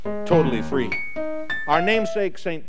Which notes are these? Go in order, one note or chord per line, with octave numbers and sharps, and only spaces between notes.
G#3
E3
D#2
F#2
C#7
D#4
A6
F5
E5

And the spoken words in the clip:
totally free? Our namesake St.